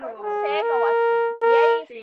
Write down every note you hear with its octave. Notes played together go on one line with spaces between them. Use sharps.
G#4
A#4
A#4